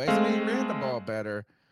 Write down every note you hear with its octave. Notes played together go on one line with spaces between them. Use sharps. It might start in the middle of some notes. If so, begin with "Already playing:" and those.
G#3 A3 C4 F5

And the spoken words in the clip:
As i mean you ran the ball better.